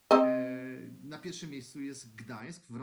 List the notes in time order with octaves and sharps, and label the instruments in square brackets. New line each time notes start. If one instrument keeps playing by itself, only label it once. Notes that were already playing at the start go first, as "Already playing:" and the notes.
[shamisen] C4 D#5